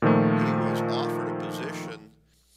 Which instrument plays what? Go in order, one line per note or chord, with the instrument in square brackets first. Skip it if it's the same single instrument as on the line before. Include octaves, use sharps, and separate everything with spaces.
[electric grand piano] A#2 D#3 F3 A3